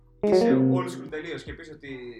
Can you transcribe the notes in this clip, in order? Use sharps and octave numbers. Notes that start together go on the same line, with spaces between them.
G#3
F#3
A#3
C3